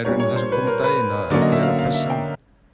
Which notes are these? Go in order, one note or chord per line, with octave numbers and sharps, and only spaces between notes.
A#2 G3 A#3 D4 C#5
C#5
C5
B4
A#4
B4
D3 F#3 A#3 C#4 D5
D#5
E5
F5
F5
E5
G5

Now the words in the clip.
er rauninni það sem kom á daginn að, að þegar að pressan